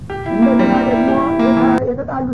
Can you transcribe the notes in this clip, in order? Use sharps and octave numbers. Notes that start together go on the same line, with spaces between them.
G4
E4
A#3
G3
G4
E4
G4
E4
A#3
E3